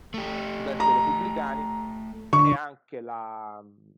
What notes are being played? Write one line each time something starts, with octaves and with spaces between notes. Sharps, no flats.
A3 G4
A#5
D3 C#6